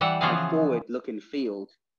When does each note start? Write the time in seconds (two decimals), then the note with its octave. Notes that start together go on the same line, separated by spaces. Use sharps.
0.01 E3 G3 E5 F#5
0.21 C#3 E3 F3 B3 G#4 F5